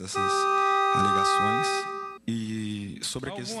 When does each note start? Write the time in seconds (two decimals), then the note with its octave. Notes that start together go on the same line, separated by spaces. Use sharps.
0.15 G4 D#6